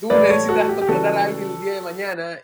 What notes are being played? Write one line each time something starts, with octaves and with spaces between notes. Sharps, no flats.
A2 E3 G3 B4 D5
A4 C#5
F#4 A4
G4
G4
C#3 E3 G3 F#4 A4